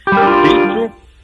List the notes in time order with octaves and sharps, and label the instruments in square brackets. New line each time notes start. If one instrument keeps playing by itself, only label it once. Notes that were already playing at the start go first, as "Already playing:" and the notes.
[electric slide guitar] G4
G3
A#4
D4
F4